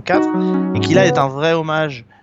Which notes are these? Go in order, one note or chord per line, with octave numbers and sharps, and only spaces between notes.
D#4 F#4
F#3
C#4
G#2
C#3 B3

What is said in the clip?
4, et qui là est un vrai hommage